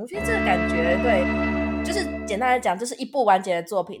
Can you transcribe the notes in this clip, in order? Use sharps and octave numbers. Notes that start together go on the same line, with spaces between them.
D2 E5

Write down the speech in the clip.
我觉得这个感觉，对，就是简单来讲，这是一部完结的作品。